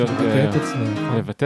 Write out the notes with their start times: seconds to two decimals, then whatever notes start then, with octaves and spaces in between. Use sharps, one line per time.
0.06 F#2 C#3 F#3 C4
0.19 C#4
0.29 C#4
0.51 G#2 F3 A#3 D#4
0.62 C4
0.74 C#4
0.85 D#4
0.96 D#3 G#3 D#4